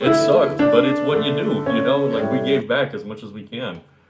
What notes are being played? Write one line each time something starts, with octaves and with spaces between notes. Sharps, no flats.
D3 A3 E4
D4
D3 A3
C#4
A2 G3